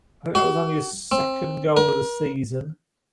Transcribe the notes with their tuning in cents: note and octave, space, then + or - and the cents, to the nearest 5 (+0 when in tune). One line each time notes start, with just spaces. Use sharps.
F#4 +40
C4 +20
A#4 +40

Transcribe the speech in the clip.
I think that was only his second goal of the season.